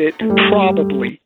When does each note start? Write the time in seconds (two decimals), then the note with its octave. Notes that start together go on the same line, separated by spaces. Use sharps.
0.21 A3
0.30 G3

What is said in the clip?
it. Probably.